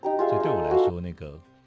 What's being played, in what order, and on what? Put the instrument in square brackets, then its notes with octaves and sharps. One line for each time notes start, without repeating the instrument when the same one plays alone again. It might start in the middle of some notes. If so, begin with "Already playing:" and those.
[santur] D#4 G4 A#5
F4 G#4 E5 F5
D#4 A4
F#4 F5